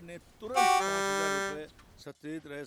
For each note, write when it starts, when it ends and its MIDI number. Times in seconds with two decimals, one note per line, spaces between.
0.56 0.79 66
0.56 0.79 67
0.80 1.53 55